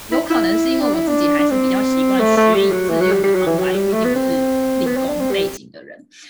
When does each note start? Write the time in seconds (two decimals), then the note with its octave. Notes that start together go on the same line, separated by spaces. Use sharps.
0.12 E4
0.30 E4
0.81 D4
0.94 E4
1.08 D4
1.39 D4
1.51 C4
2.20 A3
2.37 A3
2.54 G3
2.72 F#3
2.89 E3
3.01 F#3
3.12 G3
3.24 G3
3.35 F#3
3.46 E3
3.58 F#3
3.75 G3
3.92 A3
4.05 B3
4.16 C4
4.86 B3
4.97 C4
5.08 D4
5.20 C4
5.31 G3